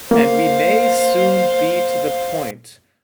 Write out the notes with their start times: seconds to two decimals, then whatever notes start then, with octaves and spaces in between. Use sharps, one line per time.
0.11 A#3 C5 F5